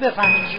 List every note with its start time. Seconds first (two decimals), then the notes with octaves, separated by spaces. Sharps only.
0.23 D#7